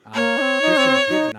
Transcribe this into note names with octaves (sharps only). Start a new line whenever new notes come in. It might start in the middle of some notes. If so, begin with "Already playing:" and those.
A#3 C#5
D#4
C4
D#4
C4
D#4